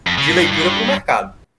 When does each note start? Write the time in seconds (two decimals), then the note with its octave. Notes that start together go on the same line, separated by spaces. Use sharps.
0.07 F2
0.18 C#3
0.29 G2
0.41 G2
0.52 G2